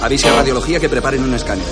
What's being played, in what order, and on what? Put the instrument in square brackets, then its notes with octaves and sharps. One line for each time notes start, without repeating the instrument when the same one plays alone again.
[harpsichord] D2 D3 A#3 C#4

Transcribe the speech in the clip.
Avise a radiología que preparen un escáner.